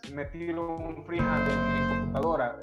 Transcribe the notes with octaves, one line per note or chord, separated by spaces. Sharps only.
F#1 D3 A#3 C5